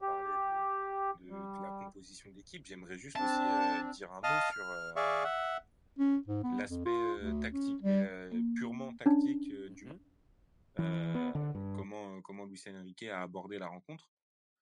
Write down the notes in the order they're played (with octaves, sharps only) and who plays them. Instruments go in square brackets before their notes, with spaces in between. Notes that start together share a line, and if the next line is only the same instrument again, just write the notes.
[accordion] G4
G3
[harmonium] C4 D4 [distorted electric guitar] A5
[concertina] D#5 F5 A5 D#6 F6
F6
G#4 D5 E5 F5 C#6
E5 F#5
[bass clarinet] C#4
G#2
B3
F2
F4
D2
C#4
G3
[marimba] A#3
[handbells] C#4 D4
[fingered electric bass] E3
B3
D3
G2